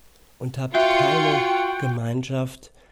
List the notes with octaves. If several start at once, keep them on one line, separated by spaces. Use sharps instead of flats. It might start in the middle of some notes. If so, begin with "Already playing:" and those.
F4 F#4 E5 G5 C#7